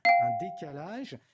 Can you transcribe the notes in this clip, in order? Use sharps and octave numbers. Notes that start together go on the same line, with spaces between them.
F5 G5